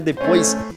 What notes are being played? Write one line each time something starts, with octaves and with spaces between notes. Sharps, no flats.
A3 C#4 C5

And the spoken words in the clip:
depois,